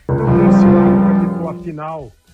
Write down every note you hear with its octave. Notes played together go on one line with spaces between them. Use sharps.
C#2
C#2 F3 G3
C4
C#2
F#2